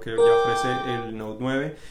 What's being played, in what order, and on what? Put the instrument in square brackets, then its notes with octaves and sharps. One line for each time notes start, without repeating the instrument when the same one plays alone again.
[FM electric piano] A#4 [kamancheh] G5 D6